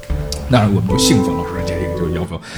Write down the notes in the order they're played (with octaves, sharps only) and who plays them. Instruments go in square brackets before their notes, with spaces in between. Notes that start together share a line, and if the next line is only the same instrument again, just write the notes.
[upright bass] D2
A2
[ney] C4 [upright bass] D#4 E4 [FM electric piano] A4 B4 B5
[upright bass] F1 D#3 [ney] D5
[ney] F#4